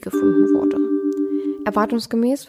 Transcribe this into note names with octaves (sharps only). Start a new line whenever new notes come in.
D4 G4